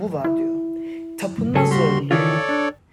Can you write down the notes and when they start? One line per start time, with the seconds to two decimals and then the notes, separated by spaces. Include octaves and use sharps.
0.25 E4
1.55 C#3 F#3 G#4 A4
1.71 D#2 G3 F#4 C6
2.11 D#3 E3 F4 A4 C#5 D5
2.49 D4